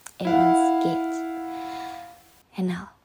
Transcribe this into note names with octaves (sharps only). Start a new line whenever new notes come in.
E4 F5 F#5